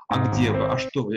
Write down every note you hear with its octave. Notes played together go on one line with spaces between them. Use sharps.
G#2
G#1
C4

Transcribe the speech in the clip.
А где вы? А что вы?